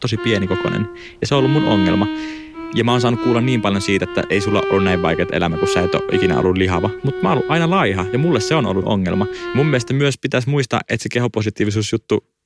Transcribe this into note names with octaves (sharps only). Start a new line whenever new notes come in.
F4
F4
D#4
E4
F#4
E4
D#4
E4
F4
G4
G4
F#4
F#4
F#4
F#4
F#4
F4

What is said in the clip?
tosi pienikokoinen ja se on ollut mun ongelma. Ja mä oon saanut kuulla niin paljon siitä, että ei sulla ollut näin vaikeat elämä, kun sä et ole ikinä ollut lihava. Mutta mä oon ollut aina laiha ja mulle se on ollut ongelma. Ja mun mielestä myös pitäisi muistaa, että se kehopositiivisuusjuttu